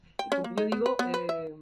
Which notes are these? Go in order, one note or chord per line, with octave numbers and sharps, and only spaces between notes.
G5
C#4
A#3
D#4
B3
B4
B3
B4
E5